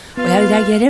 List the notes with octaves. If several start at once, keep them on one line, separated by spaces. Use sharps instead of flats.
B3 F4 B4 F5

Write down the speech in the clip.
Og jeg reagerer